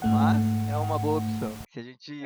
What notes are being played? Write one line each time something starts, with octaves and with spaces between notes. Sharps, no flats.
G#2 A3 F#5